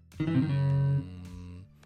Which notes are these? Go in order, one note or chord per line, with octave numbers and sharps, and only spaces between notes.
D#3
E3
C3
D#3
C#3